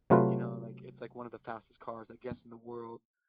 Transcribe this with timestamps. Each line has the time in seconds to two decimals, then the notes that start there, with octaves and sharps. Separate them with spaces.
0.10 C3 F#3 A3 F4 B4